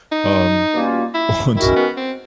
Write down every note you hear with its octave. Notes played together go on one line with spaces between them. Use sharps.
D#4
B2 G3 A#3 C#4 F4
E4
D#3 G#3 C#4 E4 F#4 A#4
B3
C4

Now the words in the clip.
Ähm, und